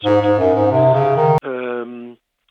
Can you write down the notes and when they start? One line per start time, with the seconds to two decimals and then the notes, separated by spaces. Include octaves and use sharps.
0.05 G#2
0.22 G#2
0.39 F#2
0.55 G#2
0.72 C3
0.94 C#3
1.16 D#3